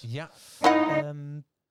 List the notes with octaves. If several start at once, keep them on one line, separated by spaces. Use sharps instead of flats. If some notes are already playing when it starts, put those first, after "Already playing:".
D#4 E4 D#5 F#5